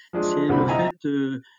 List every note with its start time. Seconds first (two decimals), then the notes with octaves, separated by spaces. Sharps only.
0.13 F3 G#3 D4 F4
0.49 C2 A#2 D3 C4 E4 B5
0.68 D#5 E5 G#5 A#5